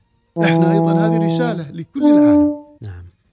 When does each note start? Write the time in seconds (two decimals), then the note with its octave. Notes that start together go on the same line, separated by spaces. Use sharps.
0.38 E3
2.02 D4